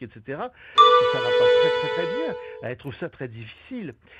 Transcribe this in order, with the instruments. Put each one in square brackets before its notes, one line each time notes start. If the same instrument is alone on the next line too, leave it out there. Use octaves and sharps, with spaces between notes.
[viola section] A4 B4 [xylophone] D6